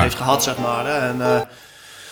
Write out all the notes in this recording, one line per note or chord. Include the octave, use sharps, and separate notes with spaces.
D#2 C3 A#3
G#3 G4 A4
G4 A4 G5